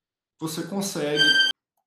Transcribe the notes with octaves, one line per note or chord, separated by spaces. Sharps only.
G6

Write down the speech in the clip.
Você consegue